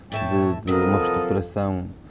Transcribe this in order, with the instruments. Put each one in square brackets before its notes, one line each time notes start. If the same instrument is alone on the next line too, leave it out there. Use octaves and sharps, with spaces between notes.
[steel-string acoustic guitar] A2 E5 A5 [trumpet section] C#5 G5
[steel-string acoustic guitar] C3 F#3 [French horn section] F3 A4 [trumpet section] B3 D#5 D#6 [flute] A#4